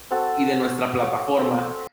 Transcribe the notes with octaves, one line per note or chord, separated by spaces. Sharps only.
C4 F#4 A4
C#5 D6
A3 C4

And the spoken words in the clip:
y de nuestra plataforma